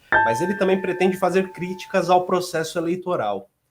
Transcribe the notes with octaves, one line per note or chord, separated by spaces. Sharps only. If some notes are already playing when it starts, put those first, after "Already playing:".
A5 G6 A6